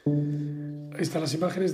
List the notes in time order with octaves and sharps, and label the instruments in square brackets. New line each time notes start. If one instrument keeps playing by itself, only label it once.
[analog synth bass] D3